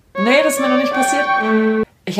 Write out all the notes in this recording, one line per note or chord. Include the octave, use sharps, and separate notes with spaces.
C#5
D5
G5 C#6
A3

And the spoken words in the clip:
Nee, das ist mir noch nicht passiert. Ich